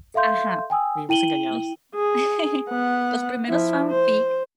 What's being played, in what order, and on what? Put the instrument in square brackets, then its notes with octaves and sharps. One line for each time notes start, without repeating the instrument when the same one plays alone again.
[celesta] A4 E5 F5 C6 G6
G5 G#5 D#6 E6
E4 G5 D#7 F#7 G7
[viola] G#4
B3 F#5
F3 E4
C5